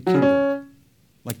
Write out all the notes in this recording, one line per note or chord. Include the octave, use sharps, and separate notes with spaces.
F#3
C#3
C#4